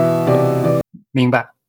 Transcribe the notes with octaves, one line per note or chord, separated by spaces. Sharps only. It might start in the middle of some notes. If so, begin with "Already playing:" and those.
Already playing: B2 E3 E5
C3 D5
E3 D5